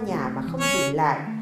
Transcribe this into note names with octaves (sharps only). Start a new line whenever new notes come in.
C#4 C#5